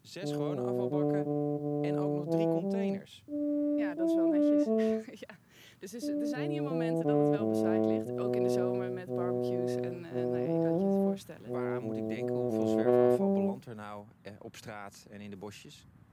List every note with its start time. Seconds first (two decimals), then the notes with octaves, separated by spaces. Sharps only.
0.23 D3
0.56 B2
0.91 D3
1.26 D3
1.59 D3
2.27 E3
2.62 G3
3.29 D4
3.98 E4
4.32 D4
4.66 A3
6.02 D4
6.36 D3
6.70 E3
7.05 D3
7.39 A2
8.07 B2
9.09 B2
10.12 B2
10.46 E3
10.79 G3
11.48 B2
11.82 A2
12.16 B2
12.50 A2
12.84 B2
13.19 G3